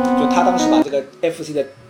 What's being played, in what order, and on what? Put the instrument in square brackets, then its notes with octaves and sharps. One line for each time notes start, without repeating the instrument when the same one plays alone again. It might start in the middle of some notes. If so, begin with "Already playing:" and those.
Already playing: [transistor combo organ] B3 [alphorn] C4
[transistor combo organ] D#4